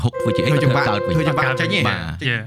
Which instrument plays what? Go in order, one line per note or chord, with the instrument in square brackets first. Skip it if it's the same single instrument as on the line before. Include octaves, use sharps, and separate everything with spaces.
[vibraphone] F4 B4 [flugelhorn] C5